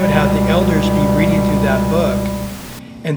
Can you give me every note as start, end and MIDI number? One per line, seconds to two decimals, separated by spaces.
0.01 2.57 37
0.01 2.57 47
0.01 2.57 55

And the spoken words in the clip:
would have the elders be reading through that book, and